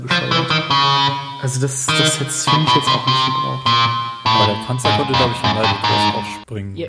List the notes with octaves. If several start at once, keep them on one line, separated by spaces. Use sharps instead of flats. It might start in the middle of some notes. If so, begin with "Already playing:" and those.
F3
E3
D#3
C#3
D#3
B2
B2
C3
C3
A#2
A2
G#2
F2
F#2
G2
G#2